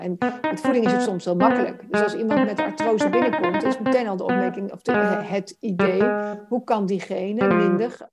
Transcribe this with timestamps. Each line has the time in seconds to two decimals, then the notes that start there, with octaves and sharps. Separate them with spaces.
0.22 B3
0.44 D#4
0.65 C4
0.86 B3
1.40 C4
1.50 B3
1.94 G#3
2.31 D4
2.37 C4
2.58 D#4
2.80 D#4
3.00 D4
3.13 F4
3.22 D#4
3.33 D#4
3.44 F4
3.54 D#4
3.65 C4
3.86 C4
4.29 B3
4.89 B3
4.94 G#3
5.79 G3
6.01 G#3
7.41 G3
7.51 F3